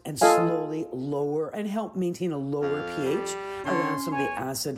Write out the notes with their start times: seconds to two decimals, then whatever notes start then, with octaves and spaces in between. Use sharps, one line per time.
0.21 F4 A4 D#5 F5 G#5
2.61 F2 F5
3.05 G3 G4
3.65 D3 C#4 C#5 C6
4.11 E2 C#5 G#5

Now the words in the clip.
and slowly lower and help maintain a lower pH around some of the acid